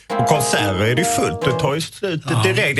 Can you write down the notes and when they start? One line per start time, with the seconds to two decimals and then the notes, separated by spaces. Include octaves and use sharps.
0.10 G#3 A#3 C4 E4 F4 G4
0.35 G#4
0.58 D#4
0.97 A#3
1.41 E3 C#4 C5 D5 C6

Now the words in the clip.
på konserter är det fullt. Det tar ju slut direkt.